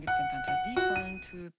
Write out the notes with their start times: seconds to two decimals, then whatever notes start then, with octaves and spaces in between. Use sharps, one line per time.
0.07 F#5
0.48 F#5
0.77 F#4
0.96 D#7